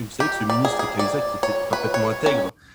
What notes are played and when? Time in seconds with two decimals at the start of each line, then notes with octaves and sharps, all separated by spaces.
0.20 G4
0.50 D5
0.65 G#4
0.79 G#4
0.99 D5
1.43 C#5
1.73 B4
1.94 C#5
2.26 C#4